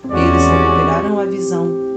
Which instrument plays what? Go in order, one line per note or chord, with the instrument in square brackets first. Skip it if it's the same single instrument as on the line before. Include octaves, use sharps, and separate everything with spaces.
[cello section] E2 C#4 [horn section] G#3 F#4 D5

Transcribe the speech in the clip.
Eles recuperaram a visão